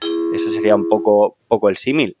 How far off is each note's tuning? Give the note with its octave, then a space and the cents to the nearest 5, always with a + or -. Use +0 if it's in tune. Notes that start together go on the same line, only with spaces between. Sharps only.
E4 +30 G#4 +0